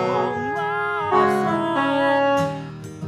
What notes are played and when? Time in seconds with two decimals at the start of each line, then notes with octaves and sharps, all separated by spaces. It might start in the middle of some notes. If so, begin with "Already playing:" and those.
Already playing: B2 F#3
0.12 G#4
1.10 C#3 G#3 F#4
1.44 E4
1.76 C#4